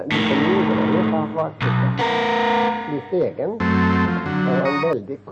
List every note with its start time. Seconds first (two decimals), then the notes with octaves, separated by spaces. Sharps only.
0.12 A2 D#3
1.62 B1
1.99 B3 A#4
3.60 F#2 A3 C4
4.08 F3
4.26 D3 F#3
4.65 A#5 C#6 D#6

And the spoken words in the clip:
de kom i ugreie, for han var slik en litt egen. Det var en veldig